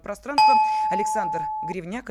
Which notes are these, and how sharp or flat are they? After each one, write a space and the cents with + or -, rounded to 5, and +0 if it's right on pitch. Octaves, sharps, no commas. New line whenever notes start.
A5 -35